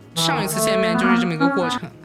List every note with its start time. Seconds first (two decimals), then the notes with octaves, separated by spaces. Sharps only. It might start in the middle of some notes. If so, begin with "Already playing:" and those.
0.17 E3
0.31 D#3
0.46 A3
0.94 B3
1.02 A#3
1.40 C#4
1.59 B3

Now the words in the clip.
上一次见面就是这么一个过程，